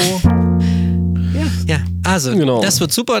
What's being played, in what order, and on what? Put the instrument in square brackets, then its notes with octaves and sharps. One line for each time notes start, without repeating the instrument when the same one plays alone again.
[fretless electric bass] F2 F3 A#3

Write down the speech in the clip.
Aero. Ja, ja. Also, Genau. das wird super.